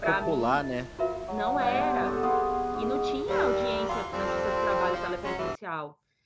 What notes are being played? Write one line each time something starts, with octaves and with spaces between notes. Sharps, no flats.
D#4 G#4 A#4 E5
D#4
F4
D#5
F4 F#4 A#4 B4 E5 F5
F#3
B2 G4 G#5
G3 C4
F#4 G4 A4 D#5
B3 F4 F#4 G#4
G#2
D#2 G3
E3 F#3 F4
F2 F3 G3 C4
F3
F#3 G#3 C#4
G2 B2 E3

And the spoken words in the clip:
popular, mim, né? Não na era. Época. E não tinha audiência na Justiça do Trabalho telepresencial.